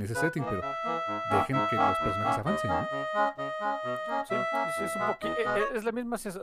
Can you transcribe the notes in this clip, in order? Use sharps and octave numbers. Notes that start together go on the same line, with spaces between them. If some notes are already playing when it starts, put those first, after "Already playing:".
C#3 B4
E3 A#3
D#5
C#3 E5
E3 A#3
G#2
D#3 A#3 C#4
G#2 E5
D#3 A#3 C#4
D#2
D#3 A#3 C#4
D#2 D#5
D#3 A#3 C#4
C#3
G#3 C#4
C#3 D#5
G#3 C#4
B2
A#3 C#4
B2 E5
A#3 C#4
E2
B2 G#3 B3
E2 D#5
B2 G#3 B3
C#5